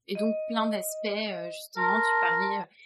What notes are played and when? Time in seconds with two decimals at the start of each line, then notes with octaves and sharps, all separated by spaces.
0.15 D#5
1.77 A#4 A5 C6